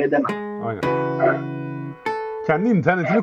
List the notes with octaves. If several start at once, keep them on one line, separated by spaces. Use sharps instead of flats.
G#3
C#3 E3 F#4 B4
A4